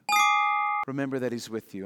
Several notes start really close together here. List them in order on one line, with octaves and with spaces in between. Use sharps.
G#5 D#6 C7 D6